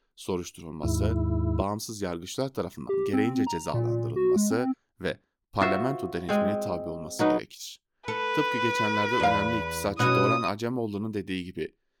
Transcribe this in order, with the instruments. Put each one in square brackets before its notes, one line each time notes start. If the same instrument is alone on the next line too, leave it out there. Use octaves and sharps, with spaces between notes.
[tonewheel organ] D#2 G#2 E4
[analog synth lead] G4
C4
A#5
A#2
F#4
G#3
C4
[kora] F4 F#4 C5 E5
G#3 C4
F#3 D#4 B4
[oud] A4 [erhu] B4
[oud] E2 F5
[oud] B2 C#4 F#4 [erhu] D#6